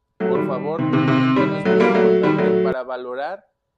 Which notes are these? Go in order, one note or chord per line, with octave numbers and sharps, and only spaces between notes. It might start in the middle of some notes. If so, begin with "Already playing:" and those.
F#3 A3
D#3 G3
C3 D#3
C3 D#3
C3 D#3
D#3 G3
F#3 A3
G3 A#3
F#3 A3
D#3 G3
F#3 A3